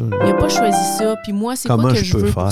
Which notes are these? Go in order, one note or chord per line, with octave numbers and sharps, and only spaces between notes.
B4
E3 G3 D4 F4 C5
B4
F5
G5
E5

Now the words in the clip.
là. il a pas choisi ça, puis moi, c'est quoi que je veux pour faire?